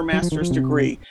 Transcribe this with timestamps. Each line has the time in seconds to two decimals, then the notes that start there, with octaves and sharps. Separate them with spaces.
0.13 F#3
0.22 F3
0.32 D#3
0.41 F3
0.51 C3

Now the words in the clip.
a master's degree.